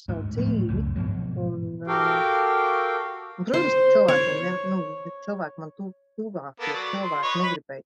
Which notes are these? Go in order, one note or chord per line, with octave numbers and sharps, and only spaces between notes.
D2 G#2
A2 F3 G#3 A3
C#2 F#2 A2
G#2 B2 F3 F#3
F#4 G4 A4 A#4 F5 G5
C5
C#5
A#3 B3 A4
F#3 D5
C6
D#4 B4 C#5
B4 B5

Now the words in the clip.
savu dzīvi. Un, un, protams, ka cilvēki, ne, nu, cilvēki man tu, tuvākie cilvēki negribēja